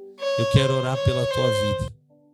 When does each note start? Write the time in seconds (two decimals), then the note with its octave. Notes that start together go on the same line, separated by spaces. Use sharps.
0.19 C#5
0.56 C5
0.94 C#5
1.30 C5